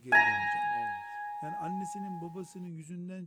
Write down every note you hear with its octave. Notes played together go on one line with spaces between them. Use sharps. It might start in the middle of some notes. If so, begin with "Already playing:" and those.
G#5 A#5